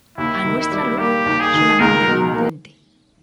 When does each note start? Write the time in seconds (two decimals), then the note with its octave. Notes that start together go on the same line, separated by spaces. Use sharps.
0.18 D#2 E4
0.45 D#3
0.58 E4
0.72 G3
0.99 A#3 G4
1.26 D#2
1.40 G#4
1.54 D#3
1.80 C#2 A#4
2.07 B2
2.34 A#3